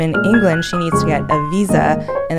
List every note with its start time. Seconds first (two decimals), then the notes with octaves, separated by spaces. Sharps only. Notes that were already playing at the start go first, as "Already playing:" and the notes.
0.14 A#2 G#3 F6
0.34 G#6
0.52 F#6
0.73 D#6
0.92 F2 C#3 G#3 C#6
1.31 C6
1.69 G#2 D#3 A#3 D#5
2.08 C5
2.15 C#5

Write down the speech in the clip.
in England, she needs to get a visa, and